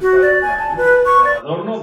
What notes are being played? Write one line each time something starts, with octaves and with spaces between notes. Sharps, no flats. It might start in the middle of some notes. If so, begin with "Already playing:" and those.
F#4
D5
G#5
A5
B4
C#6
D5